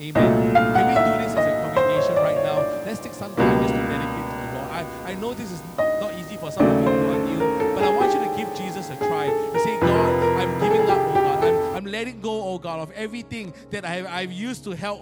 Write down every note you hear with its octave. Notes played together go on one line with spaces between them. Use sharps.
C2 A#2 F#3 A3 D#5
F5
F#5
E5
D#5
C5
C#5
D5
C#5
D5
C#2 B2 G3 A#3
D#5
D#2 C#3 F#3 A3 D5
C5
A4
A#4
A4
G#4
G4
G#4
A4
A#4
F2 C3 F3 B4
A#4
B4
A#4
G#4
A4
G#4
G4
G4
A4